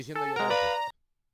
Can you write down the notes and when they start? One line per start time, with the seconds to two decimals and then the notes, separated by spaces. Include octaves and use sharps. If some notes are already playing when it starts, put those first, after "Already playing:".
0.15 A4 G#5
0.36 G#3 A#4 F#5 A#5
0.50 B4 D5 F5